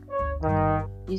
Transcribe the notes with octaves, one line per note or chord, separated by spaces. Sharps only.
C#5
D#3